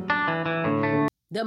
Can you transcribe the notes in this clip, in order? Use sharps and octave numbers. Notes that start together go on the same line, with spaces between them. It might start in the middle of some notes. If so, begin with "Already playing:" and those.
Already playing: F#3 G3 A3
D4
E3
E3
A2 D3
A3
D3